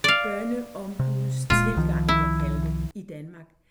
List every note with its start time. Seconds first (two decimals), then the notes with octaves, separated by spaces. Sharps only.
0.04 D5 F5
1.00 C3
1.50 D1 A#2 G#3 F4
1.76 C2 D#3 F3
2.08 E4